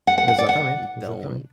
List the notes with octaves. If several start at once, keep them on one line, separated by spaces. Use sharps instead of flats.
F#5
F#5
F#5
D5
F#5